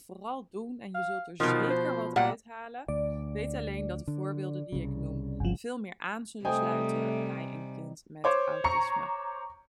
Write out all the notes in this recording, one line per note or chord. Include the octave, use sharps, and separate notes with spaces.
F5
B2 D#3 F3
C5
A#2 G3 F#5
D2 D5
D3
C2 C#3
G1 F3
C3 G3 A3 D#4 C5 G5 G#5
C5 C#5 D6
A#5 C#6 C#7